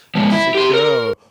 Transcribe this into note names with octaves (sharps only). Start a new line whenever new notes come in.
F3 G#3
E4
G4 C6
A#4